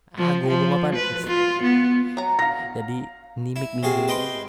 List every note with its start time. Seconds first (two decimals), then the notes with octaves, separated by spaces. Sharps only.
0.18 F3
0.48 F3
0.96 B4
1.27 F4
1.63 B3
2.17 F#3 A#5
2.39 F5 A#6
3.56 E4
3.83 C3 F#4 G#4 F5
4.08 B4 D#5 G5 C6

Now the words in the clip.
ah gue ngomong apa aja jadi anime mingguan ini